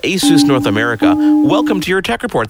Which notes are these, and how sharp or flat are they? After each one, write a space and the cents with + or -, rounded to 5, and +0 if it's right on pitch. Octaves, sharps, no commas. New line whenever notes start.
D4 -35
D4 +40